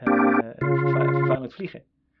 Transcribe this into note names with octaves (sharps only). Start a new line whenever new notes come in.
A#3 C4 D4 G4
C#3 F4